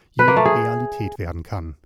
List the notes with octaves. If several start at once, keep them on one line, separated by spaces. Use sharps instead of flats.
B4
A#3
A3
G#4